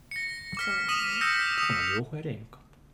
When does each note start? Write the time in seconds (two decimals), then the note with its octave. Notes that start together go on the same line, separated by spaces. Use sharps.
0.11 A#6 C#7
0.57 D6 F6 B6
0.89 D#6 F6 B6 D#7 E7 F#7
1.21 D#6 E6 G6 A#6 B6 C#7
1.58 D#6 F7